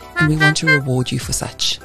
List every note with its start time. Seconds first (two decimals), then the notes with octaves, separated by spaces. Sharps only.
0.17 F4
0.41 G4
0.67 C5